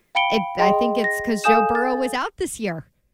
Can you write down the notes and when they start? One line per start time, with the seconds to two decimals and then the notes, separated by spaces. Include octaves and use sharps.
0.15 F5 G5 B5 C#7 D7 G7
0.59 G#4 D#5 G5 C6
1.04 A#6
1.44 A4 F5 G#5 D#6 G6 E7
1.75 A6